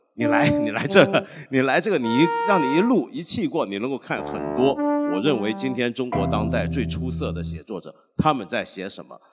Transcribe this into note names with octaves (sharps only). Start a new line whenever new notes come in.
D4
G3
A#4
D2
D4
G3
E2 C3 E5 F5 B5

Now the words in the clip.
你来， 你来这个，你来这个，你一让你一路一气过，你能够看很多。我认为今天中国当代最出色的写作者，他们在写什么？